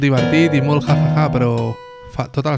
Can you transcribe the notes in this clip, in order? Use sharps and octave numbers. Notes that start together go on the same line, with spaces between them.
G#2 E3 B3 C#4 A#4 D5
E2 D#3 F4
B4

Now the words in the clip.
divertit i molt jajaja, però fa, totes